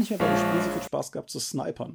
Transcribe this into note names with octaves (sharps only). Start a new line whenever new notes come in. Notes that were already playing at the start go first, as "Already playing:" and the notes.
A#1 F3 G#3 C#5 F5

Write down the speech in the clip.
nicht mehr bei einem Spiel so viel Spaß gehabt zu snipern.